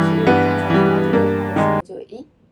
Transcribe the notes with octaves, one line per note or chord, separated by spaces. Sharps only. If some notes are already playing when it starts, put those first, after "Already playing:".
Already playing: G2 E3 G3
G2 B3
E3 G3
G2 A#3
D#3 G#3